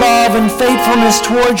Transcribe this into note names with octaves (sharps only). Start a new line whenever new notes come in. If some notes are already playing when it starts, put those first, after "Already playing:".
Already playing: C#4 G4
A#3 F4 G#4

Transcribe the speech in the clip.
love and faithfulness towards